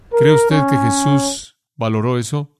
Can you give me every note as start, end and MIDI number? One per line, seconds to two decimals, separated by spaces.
0.13 0.51 70
0.51 1.31 61